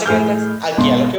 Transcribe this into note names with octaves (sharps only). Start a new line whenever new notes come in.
A2 G#4 F6 G6
G#1 B2 C6